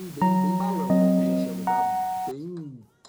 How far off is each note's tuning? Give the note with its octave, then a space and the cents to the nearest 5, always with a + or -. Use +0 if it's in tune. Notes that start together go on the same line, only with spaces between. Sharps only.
F#3 +0 A#5 -10
F#3 +0 C4 +0 D#5 +0
F#5 +5 A#5 +0